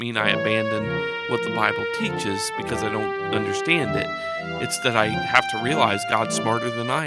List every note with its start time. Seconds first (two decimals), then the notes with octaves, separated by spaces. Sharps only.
0.15 A2 E3 G3 C#5
0.75 E2 C#3 F3 A#4
1.35 A2 F3
1.95 F2 D3 F3 A4
2.55 E2 E3 G3 G4
3.16 G2 E3 G3
3.76 E2 D3 G3 E5
4.36 E2 E3 G3 F5
4.97 E2 C#3 F3 G5
5.57 A2 E3 G3 F5
6.17 A2 E3 G3 D5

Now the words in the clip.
mean I abandon what the Bible teaches because I don't understand it. It's that I have to realize God's smarter than I